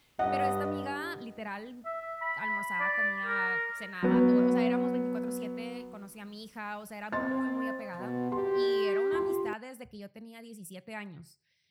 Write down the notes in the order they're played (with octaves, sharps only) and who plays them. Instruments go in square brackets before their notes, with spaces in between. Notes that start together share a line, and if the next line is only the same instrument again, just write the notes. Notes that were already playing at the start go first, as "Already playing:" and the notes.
[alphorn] G2 [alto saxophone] D#5 [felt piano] F#5
[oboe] E5
B5
D5
A#4
[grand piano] F#3 B3
[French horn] C4 [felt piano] D#5 C6 A6
[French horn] B2
[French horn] G4 [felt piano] C6
[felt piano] F4 C6